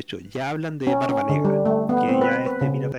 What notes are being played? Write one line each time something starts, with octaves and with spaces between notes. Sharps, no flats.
C#4
C#4
D3
G3
A3
B3
C4
B4
B4
C#3